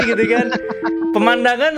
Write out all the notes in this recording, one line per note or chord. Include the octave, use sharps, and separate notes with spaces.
E4 F#6
E4
G6
C5
A4
E4
E4
C5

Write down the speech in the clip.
gitu kan. Pemandangan